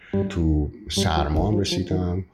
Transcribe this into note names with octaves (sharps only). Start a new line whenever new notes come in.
G2 G3
G2 G3
F3
D#3
F3
F3
D#3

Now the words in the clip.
تو سرما هم رسیدم.